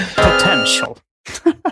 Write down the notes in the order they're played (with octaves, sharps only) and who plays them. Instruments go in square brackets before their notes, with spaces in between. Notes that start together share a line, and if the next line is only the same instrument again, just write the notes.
[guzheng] C4 [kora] G#4 B4 D5 [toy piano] D#5 [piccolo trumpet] F6